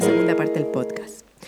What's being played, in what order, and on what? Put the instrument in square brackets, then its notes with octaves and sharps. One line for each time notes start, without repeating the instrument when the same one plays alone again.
[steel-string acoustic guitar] A3 E4 G#4 A#4 D#5 F5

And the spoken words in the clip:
segunda parte del podcast,